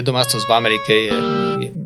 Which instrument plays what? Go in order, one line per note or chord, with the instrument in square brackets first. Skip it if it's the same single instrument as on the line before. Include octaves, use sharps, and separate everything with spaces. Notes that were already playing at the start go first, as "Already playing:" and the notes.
[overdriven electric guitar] C#5 [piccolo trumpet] C#6
[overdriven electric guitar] G3 [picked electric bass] A#3 [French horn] G4 [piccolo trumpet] E6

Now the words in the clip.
domácnosť v Amerike je, je,